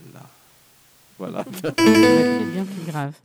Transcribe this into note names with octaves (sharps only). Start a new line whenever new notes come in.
E4
A3
E4
B3